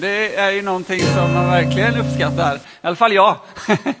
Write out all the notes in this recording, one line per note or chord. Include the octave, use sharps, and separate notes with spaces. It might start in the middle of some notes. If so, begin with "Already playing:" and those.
E2 A#2 C#3 C5